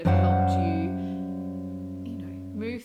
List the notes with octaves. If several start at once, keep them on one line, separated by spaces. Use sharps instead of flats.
F#2 G3 C5 F5 F#5